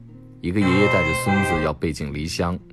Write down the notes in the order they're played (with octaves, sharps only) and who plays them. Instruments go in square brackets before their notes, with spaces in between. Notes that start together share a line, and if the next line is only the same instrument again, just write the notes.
[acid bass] B2 [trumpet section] G3 C4 [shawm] C5
[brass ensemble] G#2 D#4 G4 [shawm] C5 [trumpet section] G5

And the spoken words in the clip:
一个爷爷带着孙子要背井离乡，